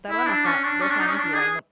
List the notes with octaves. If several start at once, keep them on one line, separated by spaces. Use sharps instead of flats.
E4
D4
C#4
D4
C#4
D4
D#4
C#4
D4
G#4